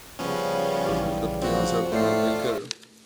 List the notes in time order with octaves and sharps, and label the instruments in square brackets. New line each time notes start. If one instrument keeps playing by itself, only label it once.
[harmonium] C#3 G3 [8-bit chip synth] F3 B3 C#4
[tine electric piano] A#1 E3 G4
[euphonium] F3 [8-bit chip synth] C4 F#4
[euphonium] A2 [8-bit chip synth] A3 F4 [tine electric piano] C5 D5 C7